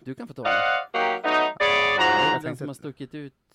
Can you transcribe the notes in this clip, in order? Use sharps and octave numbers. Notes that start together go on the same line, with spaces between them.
C5 D5 D#5 F5 F#5
F#3 A#3 D#4 G4
F#3 A3 B3 D#4
B3 G#4 C#5 D5
G#2 F3 F#3 F#5 A#5